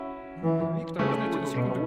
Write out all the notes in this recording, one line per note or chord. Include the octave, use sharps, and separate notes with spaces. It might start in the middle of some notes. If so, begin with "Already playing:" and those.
Already playing: C#4 E4 F#4
E3
C#3 A3 C#4
B2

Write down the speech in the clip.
Виктор, это можно я тебя на секунду того...